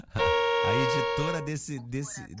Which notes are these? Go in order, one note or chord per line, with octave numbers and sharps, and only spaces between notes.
A#4 C#5